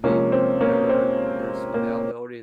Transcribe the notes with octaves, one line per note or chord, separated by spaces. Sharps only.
C3 F3 G#3 A#3 C#4
C4
A#3 C#4
C4
A#3